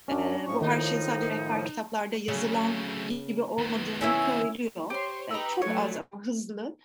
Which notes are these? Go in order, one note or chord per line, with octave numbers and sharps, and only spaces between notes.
F#2 F#3 C#4 D4
A2 F3 C#6
D#3 D#4
C#3 F#3 A3
D#3 B3
C#4 E4 E5
G4 C5 C#5 C6
D#4 G4 B4 A#5 E6
F#3 A3 C#5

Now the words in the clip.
e, bu her şey sadece rehber kitaplarda yazılan gibi olmadığını söylüyor. Çok az ama hızlı.